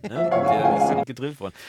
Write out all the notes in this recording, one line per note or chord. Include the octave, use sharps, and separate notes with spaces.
F3 E5
C#5 F5
C#3
F5 G#5
G5
G#3 F5 G#5
F5 G#5
C#3